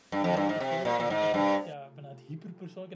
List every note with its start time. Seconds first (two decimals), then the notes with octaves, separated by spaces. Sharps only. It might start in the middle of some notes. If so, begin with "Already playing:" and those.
0.12 G2
0.24 F2
0.37 G2
0.49 G#2
0.61 C3
0.85 A#2
1.00 A#2
1.10 G#2
1.34 G2